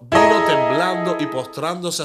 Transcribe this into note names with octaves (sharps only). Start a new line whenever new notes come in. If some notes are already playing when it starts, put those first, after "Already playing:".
E4 G#4 A4 D#5 A#5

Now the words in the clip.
vino temblando y postrándose